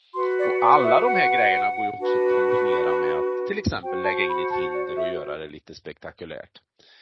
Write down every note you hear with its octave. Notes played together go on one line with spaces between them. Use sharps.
F#4 B4 C6
D5
D5
E5
F#5
D4 F#4 B4
F#4 C5 G5
A5
B5
A5
D5
E5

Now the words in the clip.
och alla de här grejerna går ju också att kombinera med att till exempel lägga in ett hinder och göra det lite spektakulärt.